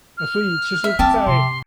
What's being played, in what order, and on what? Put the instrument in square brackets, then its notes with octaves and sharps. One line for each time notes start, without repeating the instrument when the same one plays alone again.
[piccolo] F6
[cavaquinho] E5
[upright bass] C4 [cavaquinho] G4 E5 A5
[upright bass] C3 [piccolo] C6